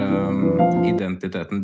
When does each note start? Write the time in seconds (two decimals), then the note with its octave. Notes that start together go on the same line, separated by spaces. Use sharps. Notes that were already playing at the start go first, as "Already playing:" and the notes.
Already playing: C3 D4
0.09 E3
0.26 C3
0.42 E3
0.59 F3 F5
0.76 F3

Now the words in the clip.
um, identiteten